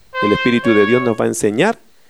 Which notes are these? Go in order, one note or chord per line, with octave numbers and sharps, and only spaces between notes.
C5
C#5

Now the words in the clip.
El Espíritu de Dios nos va a enseñar